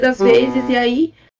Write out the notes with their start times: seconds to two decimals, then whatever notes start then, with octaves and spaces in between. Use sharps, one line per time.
0.20 G3
0.27 C3
0.35 B2